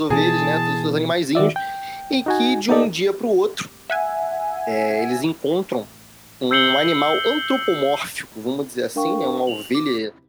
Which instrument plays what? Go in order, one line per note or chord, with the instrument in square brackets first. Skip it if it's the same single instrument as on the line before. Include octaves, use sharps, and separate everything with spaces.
[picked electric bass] B2 E3 [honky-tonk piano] G#4 [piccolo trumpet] A5
[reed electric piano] D#3 F#4 D5 E5
G5
D#4 F#4 G#5
A#3 D#4 G4 A4 D5 D#5
[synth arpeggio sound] E5 F#5 G#5
[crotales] E6 G6 C7 C#7 F#7 G7
[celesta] D4 A#4 F5 G5 C#6
F7 F#7
D6